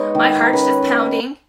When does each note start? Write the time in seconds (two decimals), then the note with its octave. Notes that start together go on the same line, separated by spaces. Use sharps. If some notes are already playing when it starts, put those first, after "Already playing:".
Already playing: G#3 B3 D#4 C#5 D#5
0.15 D#3
0.42 A#4
0.53 C#4 B4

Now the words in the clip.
my heart's just pounding.